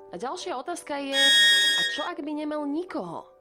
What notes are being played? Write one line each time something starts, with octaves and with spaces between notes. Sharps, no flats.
G#6 A#6